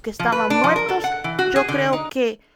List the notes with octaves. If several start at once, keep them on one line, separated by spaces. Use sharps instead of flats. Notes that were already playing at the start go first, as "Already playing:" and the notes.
F3
B4
D4
F3
A#4
A4
F#5
E3
F#4
G#4
D3
D#4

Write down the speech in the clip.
que estaban muertos, yo creo que